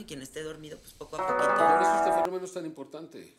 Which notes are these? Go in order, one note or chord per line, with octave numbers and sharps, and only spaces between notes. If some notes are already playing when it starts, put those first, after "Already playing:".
F#3
B3
G3
G3
E3